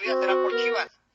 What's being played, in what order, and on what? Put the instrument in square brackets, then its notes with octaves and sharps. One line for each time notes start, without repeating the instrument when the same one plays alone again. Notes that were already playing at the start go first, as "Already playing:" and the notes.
[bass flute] C4 [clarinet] F#4
[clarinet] F#4
[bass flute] B3 [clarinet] A#4